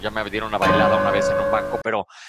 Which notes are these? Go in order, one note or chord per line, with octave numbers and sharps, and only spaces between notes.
G1 F3 C#5 D5 G5 C6 D#7